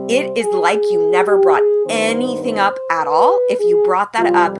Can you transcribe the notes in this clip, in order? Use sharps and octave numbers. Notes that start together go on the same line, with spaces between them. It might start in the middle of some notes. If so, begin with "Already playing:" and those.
Already playing: C3 G3 C4
C5
G#4
G#4
G4
G#4
G2 D#3 B3 C5
C5
B4
G#4
F2 C3 G3 F4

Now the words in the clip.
It is like you never brought anything up at all if you brought that up